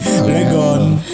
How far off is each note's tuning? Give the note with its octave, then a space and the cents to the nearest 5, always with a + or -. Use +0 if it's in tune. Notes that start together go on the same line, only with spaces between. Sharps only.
G3 +0 C4 -15 D#4 +0